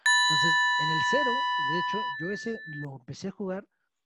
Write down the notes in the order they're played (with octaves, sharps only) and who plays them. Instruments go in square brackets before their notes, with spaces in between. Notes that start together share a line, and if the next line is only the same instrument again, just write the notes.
[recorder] B5 [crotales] A6